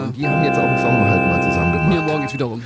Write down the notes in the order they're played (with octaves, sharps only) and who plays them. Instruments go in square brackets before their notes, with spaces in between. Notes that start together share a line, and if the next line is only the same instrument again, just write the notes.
[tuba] C2 [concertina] G#3 G5 [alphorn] F4 [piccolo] E7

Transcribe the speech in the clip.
äh, und die haben jetzt auch einen Song halt mal zusammen gemacht. Mir morgen jetzt wiederum.